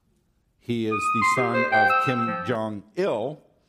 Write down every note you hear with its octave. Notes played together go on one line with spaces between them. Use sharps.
D#6
C6
G4
C5
G5
E6
F3